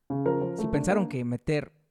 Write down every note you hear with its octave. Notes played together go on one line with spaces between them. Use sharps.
C#3
F3 A#4
F3
A3
D4
A#3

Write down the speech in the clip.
si pensaron que meter